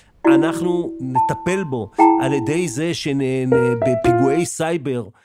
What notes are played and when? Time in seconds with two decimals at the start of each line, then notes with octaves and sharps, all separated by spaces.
0.24 E4 F#4 D5
1.15 A5
1.49 C6
1.98 E4 G#4 F#5 G5 A5 A#5
3.52 A#4
3.82 E5
4.04 F4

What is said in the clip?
אנחנו נטפל בו על ידי זה שבפיגועי סייבר